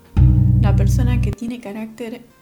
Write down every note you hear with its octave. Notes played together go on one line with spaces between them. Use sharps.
B1 G2